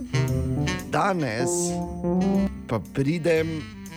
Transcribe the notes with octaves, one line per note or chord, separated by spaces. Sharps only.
C3
C3
C3
D3
F3
F3
F#3
G3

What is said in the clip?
Danes pa pridem,